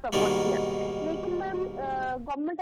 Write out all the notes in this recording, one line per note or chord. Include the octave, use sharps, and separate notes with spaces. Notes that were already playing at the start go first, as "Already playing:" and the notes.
G#2 B2 D#3 G3 A#3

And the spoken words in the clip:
सपोर्ट किया। लेकिन मैम गवर्नमेंट